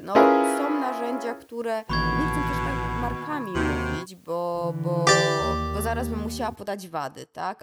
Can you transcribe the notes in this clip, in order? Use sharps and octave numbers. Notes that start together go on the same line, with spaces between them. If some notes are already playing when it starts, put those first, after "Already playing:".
C#4 E4 F4 G#4 A#4 B4
A1 B2 D#3 A#3 B5 C#6 G#6
D#2 C3 F#4
D3 E3
G4 D5
D#2